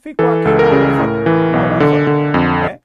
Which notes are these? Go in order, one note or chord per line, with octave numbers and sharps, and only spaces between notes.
E3 A4
C#2 A4
A#4
C#3
A2
E3
B1
D3
D3
F2